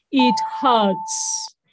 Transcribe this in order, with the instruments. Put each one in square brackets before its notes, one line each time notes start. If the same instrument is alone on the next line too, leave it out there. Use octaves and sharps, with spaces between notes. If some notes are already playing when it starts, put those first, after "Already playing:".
[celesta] A5